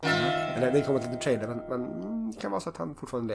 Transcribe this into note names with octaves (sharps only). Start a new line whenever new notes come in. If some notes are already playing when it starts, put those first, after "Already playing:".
D#3 F4 E5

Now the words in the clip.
Mhm, okej. Eller det kommer ett litet trailer, men, men det kan vara så att han fortfarande